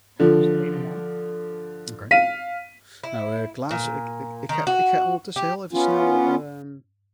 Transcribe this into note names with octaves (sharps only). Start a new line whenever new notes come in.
D3 F3
F5 B6 D#7
E4
A#2
D#3
F#4
G4
B3 C#4 F4